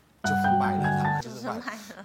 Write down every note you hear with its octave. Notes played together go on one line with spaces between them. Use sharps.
G2 F#5 F#6
G5 G6
F#3
G5 G6
D3
G#5 G#6
A5 A6